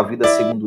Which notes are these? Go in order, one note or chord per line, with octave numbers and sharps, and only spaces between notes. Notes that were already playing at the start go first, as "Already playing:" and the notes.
E4 D5